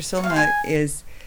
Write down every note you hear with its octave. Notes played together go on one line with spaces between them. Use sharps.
C#6
F5
C6
G#5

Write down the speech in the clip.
Silva is